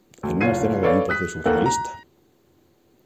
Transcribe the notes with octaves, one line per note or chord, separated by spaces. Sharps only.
D2
F#1 F4 C#5 G#6 C7 D#7
A4 B4 C#5 D5 F5
D#6 F#6 B6
D#2 A3 A#3 A4 F#5 F#6
A#5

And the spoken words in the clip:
en una escena que a mí me parece surrealista.